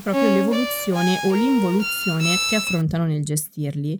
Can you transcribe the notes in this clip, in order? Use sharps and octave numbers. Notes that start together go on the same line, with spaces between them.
C#4
D5
G#5
A#4
F6
E6